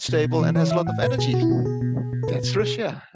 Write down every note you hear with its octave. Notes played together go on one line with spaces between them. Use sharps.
B2
B2
E3
E3 C#5
E3 E5
A2 F#5
B2 B4
B2 G#4
B2 F#4
E4
B2 F#4
B2 G#4
B2
B2
B2
A4
B2 B4
B2
B2 G#4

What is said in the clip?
stable and has a lot of energy. That's Russia.